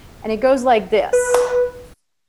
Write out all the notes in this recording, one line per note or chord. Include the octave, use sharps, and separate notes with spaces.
B4